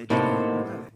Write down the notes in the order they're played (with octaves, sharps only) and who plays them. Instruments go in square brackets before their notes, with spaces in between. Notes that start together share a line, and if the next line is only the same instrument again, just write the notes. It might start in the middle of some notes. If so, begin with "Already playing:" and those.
[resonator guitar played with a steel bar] A2 C3 B3 [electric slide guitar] A#3 D#4 C5